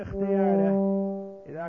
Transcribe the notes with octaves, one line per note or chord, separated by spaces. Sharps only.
G3